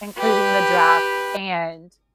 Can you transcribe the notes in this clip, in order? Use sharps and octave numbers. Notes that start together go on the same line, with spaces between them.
G4 B4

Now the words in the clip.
including the draft and